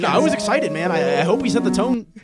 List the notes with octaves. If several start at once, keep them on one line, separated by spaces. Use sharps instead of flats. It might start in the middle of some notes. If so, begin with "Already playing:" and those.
F#3
G#3 D#5
E5
D#5
D#5
C#5
F#3 B4
B4
A#4
C#4
C#4
F#3 B3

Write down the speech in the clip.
no, I was excited, man. I, I hope we set the tone.